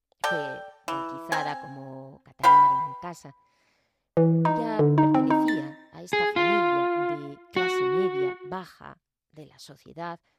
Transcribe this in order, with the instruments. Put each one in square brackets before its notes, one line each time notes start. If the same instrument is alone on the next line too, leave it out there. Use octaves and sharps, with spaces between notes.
[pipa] A4 D5 G5
E3
C4 G#5
B4 F5 G5 B5
[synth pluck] E3
D#4
D3
D#4
C4
D#4
A6
[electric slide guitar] G#4
F4
F#4